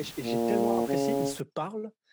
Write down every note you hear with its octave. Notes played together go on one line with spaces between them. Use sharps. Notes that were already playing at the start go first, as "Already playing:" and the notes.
A#2
C#3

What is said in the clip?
Et j'ai tellement apprécié. Ils se parlent,